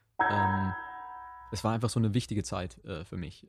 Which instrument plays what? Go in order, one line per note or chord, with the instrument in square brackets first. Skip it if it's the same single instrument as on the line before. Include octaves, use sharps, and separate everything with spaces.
[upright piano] F#5 A#5 B5 E6 G6 G#6